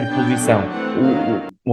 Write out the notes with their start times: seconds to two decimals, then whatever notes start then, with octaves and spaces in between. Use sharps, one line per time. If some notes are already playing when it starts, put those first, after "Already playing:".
Already playing: G5
0.09 F#3 B3 D4
0.41 D3 F#3 A3 D4
0.71 E3 A3 C4 F#5
1.02 D#3 F#3 A#3 F5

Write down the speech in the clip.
de posição. O, o,